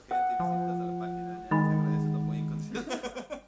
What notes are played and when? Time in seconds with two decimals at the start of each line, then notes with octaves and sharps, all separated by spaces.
0.11 F#5
0.40 F3
1.51 D#3 G#3 B5 A6